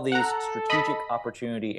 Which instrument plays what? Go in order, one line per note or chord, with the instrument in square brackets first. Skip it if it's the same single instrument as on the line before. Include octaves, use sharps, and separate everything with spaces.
[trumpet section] A4 [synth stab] F#5 A#5
[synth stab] D#5 B5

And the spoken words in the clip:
these strategic opportunity